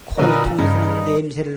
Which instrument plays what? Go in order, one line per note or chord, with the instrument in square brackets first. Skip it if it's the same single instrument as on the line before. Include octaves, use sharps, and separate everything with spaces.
[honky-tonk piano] A#2 D3 F#3 [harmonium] A#4 B4 D#5
[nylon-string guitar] G2 [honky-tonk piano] C#3 [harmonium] D#4